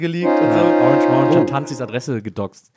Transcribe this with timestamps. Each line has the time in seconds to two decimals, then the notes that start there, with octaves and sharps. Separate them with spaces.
0.23 C#4 D#4 F4 C5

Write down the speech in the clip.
geleakt und Ja, so. Orange Morange Oh. hat Tanzis Adresse gedoxt.